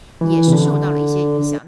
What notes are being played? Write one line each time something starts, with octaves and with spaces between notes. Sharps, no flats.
E3
C3
D3